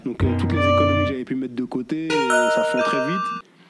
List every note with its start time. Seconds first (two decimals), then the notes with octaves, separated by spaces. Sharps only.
0.20 F#2 B2 D#3
0.53 D5
2.10 A#4 D#7 F7
2.30 D#5 E6 F#6
2.77 D6 G6 D#7